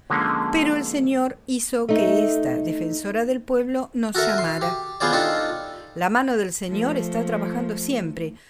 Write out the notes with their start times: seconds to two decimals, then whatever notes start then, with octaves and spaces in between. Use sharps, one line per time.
0.10 D3 F3 G#3 A#3 C#4
1.89 A3 D#4
4.15 F#4 A4 A#4 E5
4.38 C6
4.61 G4
5.00 B3 F4 G#4 C5 D5
5.12 D4 D#4 F4 G4 A4 C5
6.69 F3 A3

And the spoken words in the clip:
Pero el Señor hizo que esta defensora del pueblo nos llamara. La mano del Señor está trabajando siempre,